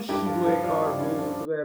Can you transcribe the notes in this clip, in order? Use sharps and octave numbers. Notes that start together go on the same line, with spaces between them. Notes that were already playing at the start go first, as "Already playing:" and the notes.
G2 E4 G4
F4 A4
F3 F4 A4
D4 F4
G2 E4 G4
D4
C#4 E4
F3 D4 F4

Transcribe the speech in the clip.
شروع کار بود و